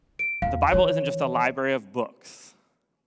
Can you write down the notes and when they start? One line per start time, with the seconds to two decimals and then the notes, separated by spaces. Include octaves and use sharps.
0.19 D7
0.42 E2 F5
0.72 D#3 E3 C#5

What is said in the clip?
the Bible isn't just a library of books.